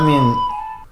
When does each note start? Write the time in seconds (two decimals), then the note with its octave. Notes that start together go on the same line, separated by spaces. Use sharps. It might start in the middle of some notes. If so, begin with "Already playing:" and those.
Already playing: B5
0.49 G#5
0.59 A5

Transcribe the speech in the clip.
mean,